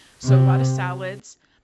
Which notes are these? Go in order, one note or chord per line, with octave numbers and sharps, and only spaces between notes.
C3